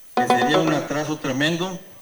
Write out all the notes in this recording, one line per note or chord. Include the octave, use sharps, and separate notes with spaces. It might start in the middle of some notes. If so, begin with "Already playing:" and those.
B3
B3
B3
F#3
E3